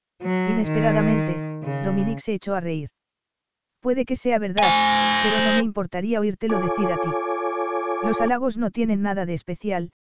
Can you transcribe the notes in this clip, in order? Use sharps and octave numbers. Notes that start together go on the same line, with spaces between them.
F#3
D#3
C#3
C5 G#5
F4 A4 C#5 G#5 D6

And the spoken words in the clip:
Inesperadamente, Dominique se echó a reír. Puede que sea verdad, pero no me importaría oírtelo decir a ti. Los halagos no tienen nada de especial,